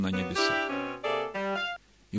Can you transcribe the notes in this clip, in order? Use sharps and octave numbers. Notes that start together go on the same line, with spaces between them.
F#3 A#3 B3
D4 E4 G4
B2 C4 C#4
C3 A#3 G#4 A4 D5
G3
F5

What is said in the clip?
на небесах. И